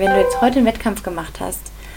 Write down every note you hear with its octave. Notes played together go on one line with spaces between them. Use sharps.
B4 C5 G5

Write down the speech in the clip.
Wenn du jetzt heute einen Wettkampf gemacht hast,